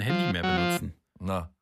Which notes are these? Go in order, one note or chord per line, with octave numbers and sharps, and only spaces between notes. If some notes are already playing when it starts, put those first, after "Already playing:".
F3
F#3
F3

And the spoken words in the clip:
Handy mehr benutzen. Na.